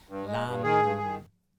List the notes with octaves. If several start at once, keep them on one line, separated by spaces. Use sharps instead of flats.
G2
G#3
G2
D#3 G#4
G2
D#3